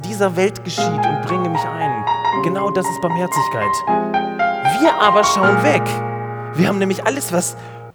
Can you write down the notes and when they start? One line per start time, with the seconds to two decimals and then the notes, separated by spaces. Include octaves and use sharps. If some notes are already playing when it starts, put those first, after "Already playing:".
Already playing: A#2
0.78 A#2 G#3 F5
0.98 G#5
1.04 G5
1.29 C#6
1.55 A#5
1.81 G#5
2.07 A#5
2.25 A#5
2.33 C#3 G3 C6
2.59 C6
2.84 A#5
3.10 A#5
3.32 C6
3.36 A#5
3.62 C6
3.87 C3 F3 G#3 G#5
4.14 G5
4.39 F5
4.65 G5
4.85 A#5
5.04 C6
5.24 C#6
5.43 A#2 G#3 F6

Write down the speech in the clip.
dieser Welt geschieht und bringe mich ein. Genau das ist Barmherzigkeit. Wir aber schauen weg. Wir haben nämlich alles, was